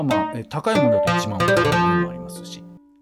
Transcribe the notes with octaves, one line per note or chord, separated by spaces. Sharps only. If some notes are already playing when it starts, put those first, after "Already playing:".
D#4
D4
F3
F3
G3
F3
D3
F3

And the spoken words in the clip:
あまあまあ、えー高いものだと1万を超えるものもありますし、